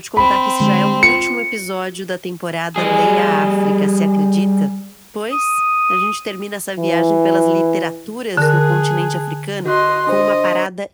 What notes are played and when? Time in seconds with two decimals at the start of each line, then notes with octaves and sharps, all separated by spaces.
0.17 C4 B5
0.60 D3 G#3
1.03 F4 C#7
2.76 G3 G#4
5.32 D#6
6.79 E3
8.37 D3 G#4 A#4 A5 F#6
9.66 F#4 D#5 C6 C#6 F#6
10.07 D4 C5 D#5 C6